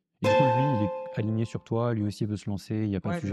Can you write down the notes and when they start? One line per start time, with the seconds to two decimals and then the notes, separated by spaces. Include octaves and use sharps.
0.24 C5 G#5 A5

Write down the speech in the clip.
Et du coup, lui, il est aligné sur toi. Lui aussi veut se lancer. Il n'y a pas de sujet.